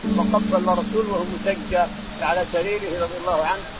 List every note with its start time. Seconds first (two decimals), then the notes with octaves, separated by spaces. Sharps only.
0.04 G3 A3 D4